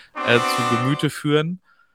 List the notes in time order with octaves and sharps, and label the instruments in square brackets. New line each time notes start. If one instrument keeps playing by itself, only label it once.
[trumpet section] B3 C4 D4 F#4 C5 D6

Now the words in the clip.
äh, zu Gemüte führen